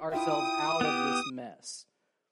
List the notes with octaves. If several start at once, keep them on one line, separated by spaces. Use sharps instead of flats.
E4 F4 E5 G5 D#6
B3 G4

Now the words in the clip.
ourselves out of this mess?